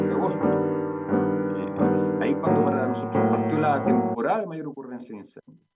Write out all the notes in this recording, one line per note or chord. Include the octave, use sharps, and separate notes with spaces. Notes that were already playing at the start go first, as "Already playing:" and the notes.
Already playing: G2 D#3 G3 B3
G2 D#3 G3 B3
G2 D#3 G3 B3
G2 D#3 G3 B3
A2 F#3 A#3
A2 F#3 A#3
A2 F#3 A#3